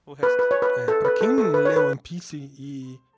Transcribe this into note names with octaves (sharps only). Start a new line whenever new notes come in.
B4
B4
C#5
B4
A4
B4
A4
A4
B4
C#5
B4